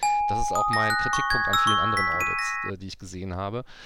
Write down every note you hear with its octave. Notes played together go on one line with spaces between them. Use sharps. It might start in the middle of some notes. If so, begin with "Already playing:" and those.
G#5
D#6
A#6
F#6
C#6
G#6
E6
C#6
B6
D#7
A#6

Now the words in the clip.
Das ist auch mein Kritikpunkt an vielen anderen Audits, äh, die ich gesehen habe.